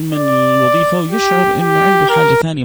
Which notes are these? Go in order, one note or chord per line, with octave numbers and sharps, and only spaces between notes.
D5
G4
G4
A#4